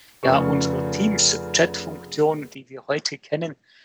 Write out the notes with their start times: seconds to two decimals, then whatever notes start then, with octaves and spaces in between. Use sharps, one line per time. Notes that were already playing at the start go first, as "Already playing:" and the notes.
0.23 F1 C#3 C#6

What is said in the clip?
ja, unserer Teams-Chat-Funktion, die wir heute kennen